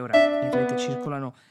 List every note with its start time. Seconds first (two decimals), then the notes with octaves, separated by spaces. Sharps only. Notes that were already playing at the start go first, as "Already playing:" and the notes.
0.13 D4 E5
0.53 B3